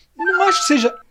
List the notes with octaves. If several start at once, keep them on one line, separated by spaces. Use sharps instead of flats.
A5
G6
F6
F5
E6